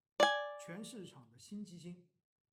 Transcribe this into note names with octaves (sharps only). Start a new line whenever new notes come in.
D5 G#5